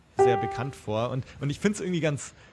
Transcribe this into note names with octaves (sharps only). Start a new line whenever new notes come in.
G4